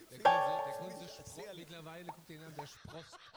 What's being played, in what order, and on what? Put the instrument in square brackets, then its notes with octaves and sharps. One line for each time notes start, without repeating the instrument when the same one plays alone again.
[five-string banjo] A4 C#5 D5 G5 G#5